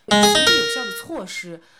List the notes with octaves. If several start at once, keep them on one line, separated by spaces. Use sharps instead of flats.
G#3
G#4
D#4
A#4